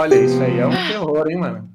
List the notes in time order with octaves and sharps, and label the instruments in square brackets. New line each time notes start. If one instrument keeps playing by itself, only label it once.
[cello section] C3 F3 G#3 B3 [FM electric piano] G4